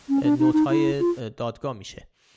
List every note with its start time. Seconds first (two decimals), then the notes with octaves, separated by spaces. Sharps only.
0.09 C#4
0.24 D4
0.39 D#4
0.53 D#4
0.69 E4
0.99 F4